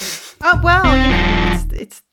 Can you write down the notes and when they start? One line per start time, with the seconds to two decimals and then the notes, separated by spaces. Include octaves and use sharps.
0.53 C2 A2
0.84 D#1 C4 D#4
1.10 G2 F3